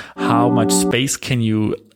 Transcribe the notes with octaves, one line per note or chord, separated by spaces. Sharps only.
F#3 B3 D4 G4